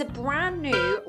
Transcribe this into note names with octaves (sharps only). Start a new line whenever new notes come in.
F1 A#1
F#1
B4 F6 G6 D7